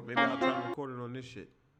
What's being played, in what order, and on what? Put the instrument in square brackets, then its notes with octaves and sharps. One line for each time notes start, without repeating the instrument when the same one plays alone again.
[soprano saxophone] A#3 [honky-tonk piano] C#4
[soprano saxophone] C4 [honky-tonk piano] F4